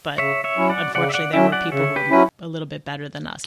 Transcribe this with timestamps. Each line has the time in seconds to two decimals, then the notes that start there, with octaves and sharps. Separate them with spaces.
0.18 C#3 C#5 E5
0.44 C#5 E5
0.57 F#3 C#4 E4
0.70 D5 F#5
0.95 C#3 D5 F#5
1.10 E5
1.14 D5 F#5
1.33 F#3 C#4 E4 E5 G5
1.52 D5 F#5
1.71 C#3 C#5 E5
1.96 G4 B4
2.10 F#3 C#4 E4 B4